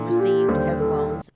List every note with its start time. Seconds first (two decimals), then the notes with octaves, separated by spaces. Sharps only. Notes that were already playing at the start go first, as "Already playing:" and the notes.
Already playing: A#2 A3 D4
0.09 F4
0.20 G4
0.48 D#2 D3 G3 C5
0.77 C5
0.80 A4
1.07 A4